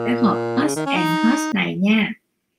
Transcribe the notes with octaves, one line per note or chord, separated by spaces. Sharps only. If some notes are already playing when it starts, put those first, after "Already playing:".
Already playing: A#2
C#3
D#3
C#4
D#4